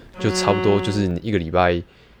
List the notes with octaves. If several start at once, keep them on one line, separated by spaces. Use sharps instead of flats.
F#3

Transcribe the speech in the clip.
就差不多就是你一个礼拜